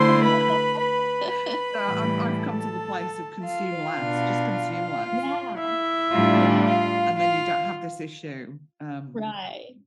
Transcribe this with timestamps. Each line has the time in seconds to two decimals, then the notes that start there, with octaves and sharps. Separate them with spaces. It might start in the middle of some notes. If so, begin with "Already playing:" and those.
Already playing: D3 A3 E4 C5 C6
0.24 B4 B5
0.77 B4 B5
1.30 B4 B5
1.84 A2 E3 G3
2.37 A4 A5
3.45 F4 F5
3.99 B2 B3 D4
4.51 F4 F5
5.59 E4 E5
6.12 A2 G3 D4 F4
6.66 F4 F5
7.20 F4 F5